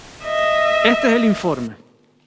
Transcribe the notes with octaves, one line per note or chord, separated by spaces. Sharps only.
D#5 E5